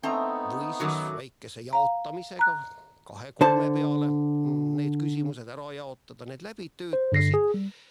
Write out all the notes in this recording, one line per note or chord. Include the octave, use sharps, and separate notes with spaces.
A3 B3 C4 D#4 A#5
F#2 D#3 F#3 F#4 D6
F5 A#5
A#5 F#6
D3 C5 A5
C5
G2 D3 A#6 C7
G#4
G3